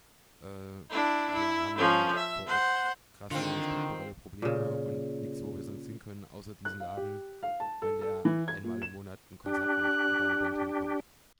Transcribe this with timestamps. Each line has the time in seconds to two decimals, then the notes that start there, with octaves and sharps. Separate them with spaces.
0.90 D4 E4
1.33 E4
1.78 F3 C#4
2.16 E5
2.47 C5 F#5
3.31 D3 D#3 C4 F4
4.42 A#2 C#3
6.65 F#6
6.80 F5
6.97 G4
7.43 F5
7.60 A5
7.82 A4
8.02 A4
8.25 E3
8.48 G#6
8.64 A#2
8.82 E7
9.46 D4 G4 F#6